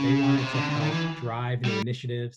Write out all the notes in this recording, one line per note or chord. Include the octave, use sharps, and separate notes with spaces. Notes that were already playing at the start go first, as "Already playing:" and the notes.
Already playing: C#3
C3
D3
D3
D#3
E3
G3